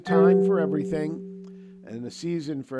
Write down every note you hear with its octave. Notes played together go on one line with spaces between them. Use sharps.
F#3 G4 B4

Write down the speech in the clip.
time for everything and a season for